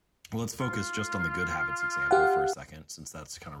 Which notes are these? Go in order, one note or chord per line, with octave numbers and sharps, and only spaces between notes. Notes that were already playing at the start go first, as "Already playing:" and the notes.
F4
G4 F5 F#5